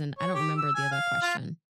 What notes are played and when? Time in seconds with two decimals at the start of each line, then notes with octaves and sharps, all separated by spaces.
0.18 C#5
0.34 G4
0.57 E6
0.75 G#5
0.91 F5
1.22 F4